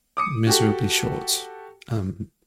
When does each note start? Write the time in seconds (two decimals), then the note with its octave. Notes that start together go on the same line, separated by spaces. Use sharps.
0.17 D6 D#6 C#7
0.47 F#4 G4 A4